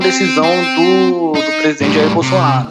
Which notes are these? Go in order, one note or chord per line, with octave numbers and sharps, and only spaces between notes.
C4
C4
D#4
A2 G3
C3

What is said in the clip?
decisão do, do presidente Jair Bolsonaro.